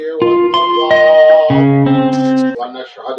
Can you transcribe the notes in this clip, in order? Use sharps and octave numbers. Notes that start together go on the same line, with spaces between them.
F4
C6
D#5
C#3
C4